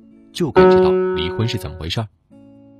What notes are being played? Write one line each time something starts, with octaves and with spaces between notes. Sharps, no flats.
F#3